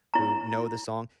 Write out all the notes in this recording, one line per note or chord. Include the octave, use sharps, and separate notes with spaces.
E4 A#5